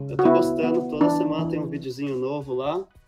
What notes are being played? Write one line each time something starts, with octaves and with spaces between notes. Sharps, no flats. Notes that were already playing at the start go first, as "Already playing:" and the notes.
Already playing: C#3
F#4
B3 E4
B3
E3 D4
E3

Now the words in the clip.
Eu tô gostando, toda semana tem um videozinho novo lá.